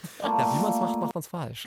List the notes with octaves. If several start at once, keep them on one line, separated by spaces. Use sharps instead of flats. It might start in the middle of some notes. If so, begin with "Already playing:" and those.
G3 A3 A#3 F4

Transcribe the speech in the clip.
ja, wie man es macht, macht man es falsch.